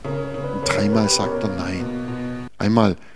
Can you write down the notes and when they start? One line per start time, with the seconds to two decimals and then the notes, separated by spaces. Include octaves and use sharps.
0.04 C#3 A#4 C#5
0.24 A#4 C#5
0.34 C#3
0.43 B4 D5
0.62 C#3 A#4 C#5
0.78 A#4 C#5
0.92 B3 G4 B4
1.06 G4 B4
1.21 B2 A#4 C#5
1.50 A#3
1.80 B2
2.08 B2